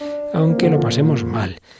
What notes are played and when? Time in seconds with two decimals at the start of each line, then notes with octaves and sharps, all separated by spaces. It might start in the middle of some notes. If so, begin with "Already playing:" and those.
Already playing: D4
0.34 C4
0.49 A#3
0.58 F3
0.63 D3
0.78 A#2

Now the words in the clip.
aunque lo pasemos mal,